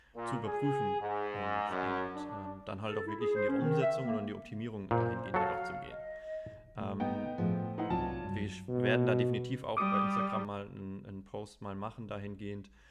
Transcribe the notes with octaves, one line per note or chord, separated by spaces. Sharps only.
A#2
G#4
G#2
F#2
D4
A4
E4
G#4
C5
C#4
D#3
E5
A#3
A#2 C5
F#3 A4 F5
D#5
A2 A3
B3 D#4 G5
A2 F3 F4 G#4 F#5
D#4 E4 B4 F#5 C6
C2 F#3 C4 F4 C#5 D5 A5
G2 F#3
B2
G3 D6 D#6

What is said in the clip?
zu überprüfen und, und ähm, dann halt auch wirklich in die Umsetzung oder in die Optimierung dahingehend halt auch zu gehen. Ähm, wir werden da definitiv auch bei Instagram mal einen, einen, Post mal machen dahingehend,